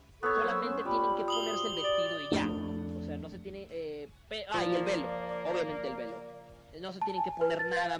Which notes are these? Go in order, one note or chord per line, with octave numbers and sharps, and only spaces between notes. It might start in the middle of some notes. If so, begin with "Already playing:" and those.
B3 A4 C#5 C#6
F#3 C5 E6
B3 C#4
G3 F4 B5
F#4 D#6 F#7 G7
D5
F2 A3 D4
F3 A#3 D5
A5
G#5
B4
A6
F5